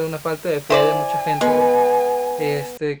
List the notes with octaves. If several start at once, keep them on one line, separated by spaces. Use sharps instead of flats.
E4 C5 D5 G#5
G#3 B3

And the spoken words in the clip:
de una falta de fe de mucha gente, güey. Este,